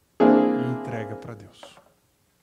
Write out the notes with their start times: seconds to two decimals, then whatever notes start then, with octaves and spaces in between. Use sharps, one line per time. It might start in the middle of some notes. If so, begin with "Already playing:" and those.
0.20 A#3 C4 D4 E4 G#4